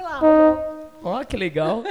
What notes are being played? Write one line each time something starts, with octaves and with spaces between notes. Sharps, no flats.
D#4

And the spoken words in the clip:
lá, rolou. Ó, que legal.